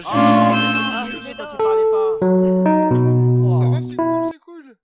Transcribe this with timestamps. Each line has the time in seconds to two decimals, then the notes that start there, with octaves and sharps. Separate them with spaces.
0.10 A#2 A3 C#4 D4 F4
0.52 E6 G6
1.60 A4
2.22 F#3
2.66 D#4
2.91 B2
3.99 E4